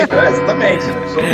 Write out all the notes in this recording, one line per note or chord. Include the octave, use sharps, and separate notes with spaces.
G1 F#2 B3